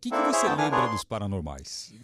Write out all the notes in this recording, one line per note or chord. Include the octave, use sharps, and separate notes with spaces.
A#3 C4 D4 E4 A4
E4 G#4 C5 C#5 E5
F2 D3 A3 B3 G5 A5
D3 E3 D4 G#5 F6
D4 F4 G#4 A#4 B4 C#5
C6